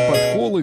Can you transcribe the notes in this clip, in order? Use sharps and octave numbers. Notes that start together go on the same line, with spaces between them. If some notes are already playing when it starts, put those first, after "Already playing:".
Already playing: B2 C#4
G#4